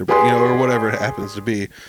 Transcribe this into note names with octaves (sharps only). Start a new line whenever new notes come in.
G4 G#4 B4 D5 G#5 C6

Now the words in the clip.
a break, you know, or whatever it happens to be.